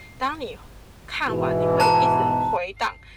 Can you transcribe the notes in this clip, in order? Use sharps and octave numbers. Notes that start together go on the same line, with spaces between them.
G#2 B2 E3
A5 A#5 F#6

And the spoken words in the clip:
当你。看完你会一直回荡